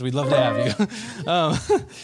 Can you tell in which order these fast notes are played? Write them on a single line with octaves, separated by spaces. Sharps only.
C5 C#4 D5 D#5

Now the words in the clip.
We'd love to have you. Um,